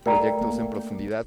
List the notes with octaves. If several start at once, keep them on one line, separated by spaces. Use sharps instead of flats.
A3 A#4 D5 G5 A#5
A#3